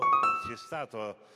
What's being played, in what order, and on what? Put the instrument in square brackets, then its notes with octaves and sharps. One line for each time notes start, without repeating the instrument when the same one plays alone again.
[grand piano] C#6
D#6
E6